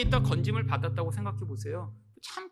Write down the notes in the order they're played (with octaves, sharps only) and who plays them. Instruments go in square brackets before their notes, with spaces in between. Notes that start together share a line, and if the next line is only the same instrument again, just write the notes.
[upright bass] G#2 C3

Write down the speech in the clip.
있다 건짐을 받았다고 생각해 보세요. 참